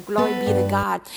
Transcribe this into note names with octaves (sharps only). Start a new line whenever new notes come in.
B3 A4 B4
G2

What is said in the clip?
Glory be to God.